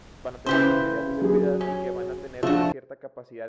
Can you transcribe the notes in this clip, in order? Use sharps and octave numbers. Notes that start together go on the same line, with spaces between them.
C#3 E3 G4 C5
F#3 F#4 G#4
C#4
F3 A3 D4 F#4